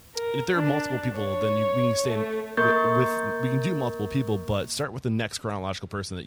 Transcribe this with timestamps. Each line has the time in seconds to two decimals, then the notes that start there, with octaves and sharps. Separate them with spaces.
0.14 A#4
0.54 D4
1.15 C#5
2.07 A3
2.57 A#3 A#4 C#6 G6 A6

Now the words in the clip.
and if there are multiple people, then you, we can stay with, with we can do multiple people, but start with the next chronological person that